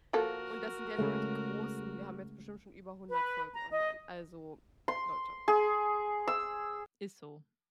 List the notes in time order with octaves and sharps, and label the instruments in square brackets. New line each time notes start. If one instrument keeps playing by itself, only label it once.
[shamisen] F3 A#3 A4 [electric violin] F#4 A#4
[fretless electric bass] C#3 G#3 A3
[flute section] B4
A#5
D#5
[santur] C6
G#4
E6